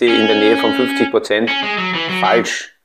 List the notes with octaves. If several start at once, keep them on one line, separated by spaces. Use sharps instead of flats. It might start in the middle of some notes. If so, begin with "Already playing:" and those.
C#4
C#4
G#3
F#3
E3
F#3
F#3